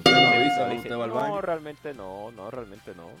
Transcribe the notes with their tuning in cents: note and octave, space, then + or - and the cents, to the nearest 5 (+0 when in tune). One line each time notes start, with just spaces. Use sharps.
F5 +40